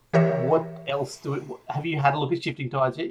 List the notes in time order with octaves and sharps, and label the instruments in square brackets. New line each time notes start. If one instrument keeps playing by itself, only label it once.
[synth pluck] E3 G4 A#4 C#5 E5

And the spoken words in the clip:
what else do it, have you had a look at Shifting Tides yet?